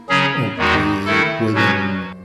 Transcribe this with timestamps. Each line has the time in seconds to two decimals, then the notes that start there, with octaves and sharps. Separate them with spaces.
0.09 C#3 F#3 C#4 G#4
0.57 E2 D#3 G#3 D#4 F#4
1.05 D#3 A3 E4 A4
1.54 B2 F#3 C#4 F#4 B4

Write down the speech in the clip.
o que pueden